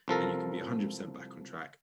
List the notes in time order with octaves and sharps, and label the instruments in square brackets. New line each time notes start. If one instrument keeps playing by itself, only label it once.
[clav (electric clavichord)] C2 F3 A4 A#4